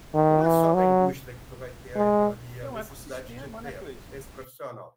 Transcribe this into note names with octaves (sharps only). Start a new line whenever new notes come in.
D#3
E3
F#3
G#3